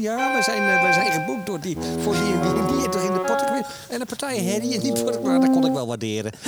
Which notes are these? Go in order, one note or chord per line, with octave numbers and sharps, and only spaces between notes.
C5 G5
E2
F4
F#3
C#4
A#2
A#2
C4